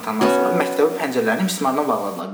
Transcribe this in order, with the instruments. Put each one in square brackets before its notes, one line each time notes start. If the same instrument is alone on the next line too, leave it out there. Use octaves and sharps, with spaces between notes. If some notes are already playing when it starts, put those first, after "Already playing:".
[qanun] B3 C#4 F#4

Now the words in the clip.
atandan sonra məktəbin pəncərələrini mismarla bağladılar.